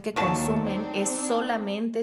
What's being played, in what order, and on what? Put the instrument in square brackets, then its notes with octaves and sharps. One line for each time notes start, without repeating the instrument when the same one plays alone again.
[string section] D#2 [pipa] D3 F#3 A5 [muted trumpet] D#4
[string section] C4 D4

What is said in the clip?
que consumen es solamente